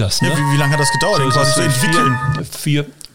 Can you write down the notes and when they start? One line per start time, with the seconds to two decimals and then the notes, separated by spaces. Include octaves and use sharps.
0.20 A#5
0.35 C#5
0.58 A#5
1.13 D#6
1.30 D#5
1.57 B4
1.81 A5
1.94 D#6
2.12 A5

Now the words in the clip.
das. Ne? Ja, wie, wie, lange hat das gedauert, so quasi zu entwickeln? Vier, vier,